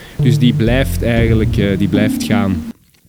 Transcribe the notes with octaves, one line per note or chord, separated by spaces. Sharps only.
D3 D#3
F1
E1 B1 F#2 A#2
D#3
A#3 C4 D4
A#3